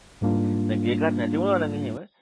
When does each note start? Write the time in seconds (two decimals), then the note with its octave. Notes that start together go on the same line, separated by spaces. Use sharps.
0.21 G#2 G3 A#3 D4 F4